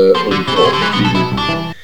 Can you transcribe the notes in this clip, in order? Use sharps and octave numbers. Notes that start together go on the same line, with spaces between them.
F3 B3
D3 D4
C3 E3
A3
C3 G#3
D3
E3 G#3
B3
B1
A4
B2 E4
C2
D4
E3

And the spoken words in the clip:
irgendwo auch noch liegen.